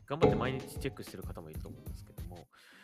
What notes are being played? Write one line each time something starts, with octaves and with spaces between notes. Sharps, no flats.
E2 G#2 D3 E3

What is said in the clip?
頑張って毎日チェックしてる方もいると思うんですけども。